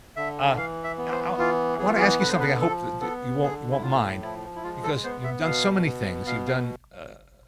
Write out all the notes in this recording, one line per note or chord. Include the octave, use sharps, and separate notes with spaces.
D3 E5
E3 F5
E5
B3
C5
E3 F4
B3 G#4
F4
G#4
D3 B4
C5
B4
F3 A4
B3 A4
D3 G#4
E4
A2 F4
F3 E4
E4
G#3 F4
A4
B3 C5
E5
B2 F5
B3
B2 F5
F5